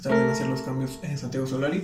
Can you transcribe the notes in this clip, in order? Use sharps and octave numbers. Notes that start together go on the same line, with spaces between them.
A3 A#4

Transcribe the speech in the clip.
tarda en hacer los cambios en Santiago Solari.